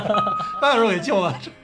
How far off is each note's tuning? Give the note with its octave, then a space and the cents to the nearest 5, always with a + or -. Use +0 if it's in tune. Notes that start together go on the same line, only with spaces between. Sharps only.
D#6 +15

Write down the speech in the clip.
刚说给救了。